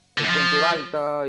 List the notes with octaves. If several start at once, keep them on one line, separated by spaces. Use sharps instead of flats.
D3
F#2
F3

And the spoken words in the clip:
el puente Balta